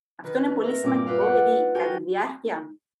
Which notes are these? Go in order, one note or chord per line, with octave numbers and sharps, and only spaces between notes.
D#3 B4
A#4 E5
G2 A#2 E4 D6
F4 B4 E5 F5
F4 D5 E5 F#5
F#4 G4 A4 A#4 G5 G#5